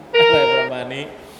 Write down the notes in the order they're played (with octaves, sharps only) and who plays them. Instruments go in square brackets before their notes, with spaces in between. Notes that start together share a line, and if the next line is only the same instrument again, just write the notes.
[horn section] A#4